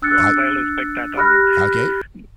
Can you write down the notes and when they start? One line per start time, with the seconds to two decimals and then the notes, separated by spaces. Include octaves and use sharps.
0.02 D4 E6 F#6 A6 C#7
1.17 G4 B5 F6 F#6 A#6